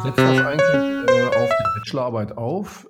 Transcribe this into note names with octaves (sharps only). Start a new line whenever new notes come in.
C3
F#6
C#5
C#4
C5
C#5
E5
E6